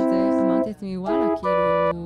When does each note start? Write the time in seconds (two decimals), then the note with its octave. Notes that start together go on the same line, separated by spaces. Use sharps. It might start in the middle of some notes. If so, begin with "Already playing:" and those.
Already playing: C4 E4
1.07 E4 G#4
1.44 B4 D5